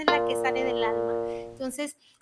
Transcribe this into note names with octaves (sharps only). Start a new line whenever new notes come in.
A#2 F4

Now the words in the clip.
es la que sale del alma. Entonces,